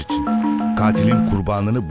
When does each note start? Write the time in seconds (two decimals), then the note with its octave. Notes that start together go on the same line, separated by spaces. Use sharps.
0.10 D4
0.27 A3
0.44 D4
0.60 A3
0.78 A3
0.95 E3
1.11 A3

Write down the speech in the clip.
için. Katilin kurbanını